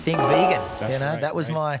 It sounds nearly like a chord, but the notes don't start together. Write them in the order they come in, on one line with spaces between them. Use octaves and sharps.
D5 G#4 C#5 A4 F#5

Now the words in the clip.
think vegan. That's you know, right, that was right.